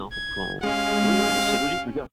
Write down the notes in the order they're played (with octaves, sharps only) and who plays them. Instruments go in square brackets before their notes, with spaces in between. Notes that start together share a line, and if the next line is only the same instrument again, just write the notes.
[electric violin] G#6
[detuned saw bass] G#3 [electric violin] C#4 G4 [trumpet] F5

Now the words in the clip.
Hein. oui, c'est logique.